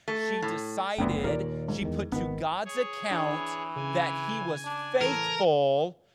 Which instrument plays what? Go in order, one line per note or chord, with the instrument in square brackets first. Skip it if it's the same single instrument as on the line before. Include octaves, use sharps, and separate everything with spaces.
[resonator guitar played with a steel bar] A3
A2
[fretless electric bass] F#1 [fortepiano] D2 B3 G5
[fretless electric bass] D#2 A#2 [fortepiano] A#4 C#5 D5
[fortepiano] G#2
[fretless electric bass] E2 D#3
[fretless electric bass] G#1 D#3 [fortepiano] B3
[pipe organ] G#4 C#5
[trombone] E3 [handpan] D4
[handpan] C#3 [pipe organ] G#5
[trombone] D4
[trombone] A2 [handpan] E3 A4 [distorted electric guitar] A#4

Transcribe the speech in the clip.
She decided, she put to God's account that he was faithful